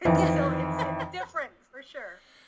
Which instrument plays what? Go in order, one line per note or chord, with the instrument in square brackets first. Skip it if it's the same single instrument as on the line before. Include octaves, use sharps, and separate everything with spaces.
[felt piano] F2 D#3 E3